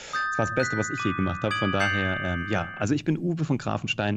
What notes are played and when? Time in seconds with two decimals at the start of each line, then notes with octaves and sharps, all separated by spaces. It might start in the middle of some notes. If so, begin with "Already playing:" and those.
0.13 D#6 G6 A6
0.60 F#6 B6
0.98 D6 D#7
1.51 D#6 G#6 D7 F#7
1.80 G6 A6 C7 C#7 F7 F#7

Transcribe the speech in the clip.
Es war das Beste, was ich je gemacht habe. Von daher, ähm, ja, also ich bin Uwe von Grafenstein.